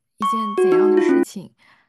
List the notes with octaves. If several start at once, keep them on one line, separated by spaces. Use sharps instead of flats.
C#6
F#4
D#4
F4
C#4